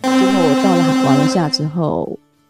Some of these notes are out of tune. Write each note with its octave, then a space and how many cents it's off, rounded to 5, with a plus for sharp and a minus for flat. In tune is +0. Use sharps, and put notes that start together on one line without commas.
C4 -5